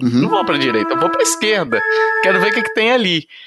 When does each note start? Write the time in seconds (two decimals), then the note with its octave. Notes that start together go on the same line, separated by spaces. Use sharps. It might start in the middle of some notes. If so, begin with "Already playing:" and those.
0.23 E4
1.70 A4 G#6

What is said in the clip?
não vou pra direita, vou pra esquerda. Quero ver o que, que tem ali.